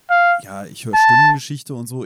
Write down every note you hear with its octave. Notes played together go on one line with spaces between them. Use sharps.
F5
A5